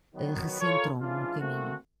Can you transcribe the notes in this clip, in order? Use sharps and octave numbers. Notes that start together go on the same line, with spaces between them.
D#3 F#3 B3
F4 A4 A#4 C#5
G#2 E3 C#4 D4 F4
A3 A#3 C4 F#4